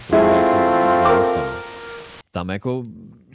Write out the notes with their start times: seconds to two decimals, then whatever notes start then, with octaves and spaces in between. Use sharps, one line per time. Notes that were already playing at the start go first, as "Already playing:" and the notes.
0.12 G#3 A3 C4 E4 F4 G#4
1.05 A#4 D6